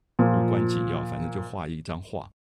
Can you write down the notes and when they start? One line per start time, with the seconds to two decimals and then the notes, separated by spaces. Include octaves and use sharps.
0.19 A#2 F3